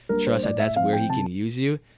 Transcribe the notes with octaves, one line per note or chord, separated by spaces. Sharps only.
G3 A#3 D4 A#4
C5
A2 D5
E5
F3 C4 F5
G5
C3 A5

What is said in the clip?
Trust that that's where He can use you,